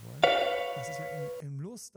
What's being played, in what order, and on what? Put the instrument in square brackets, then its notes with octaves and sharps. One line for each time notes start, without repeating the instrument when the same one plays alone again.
[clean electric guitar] B4 C#5 F5